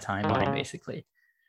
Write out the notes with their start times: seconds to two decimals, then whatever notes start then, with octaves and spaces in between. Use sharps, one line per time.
0.24 D#3
0.29 A2
0.35 C3
0.40 G2
0.46 C#3